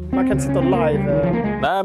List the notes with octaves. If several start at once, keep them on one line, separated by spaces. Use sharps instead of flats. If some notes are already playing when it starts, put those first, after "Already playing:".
Already playing: D#2
C4
C#2 C#3
C#4
C4
A#3
G3
F3
D#3
F3
A#3
G#3